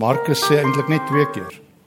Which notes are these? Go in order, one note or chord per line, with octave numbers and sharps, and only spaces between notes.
A#4
G4
C6
C4
C#5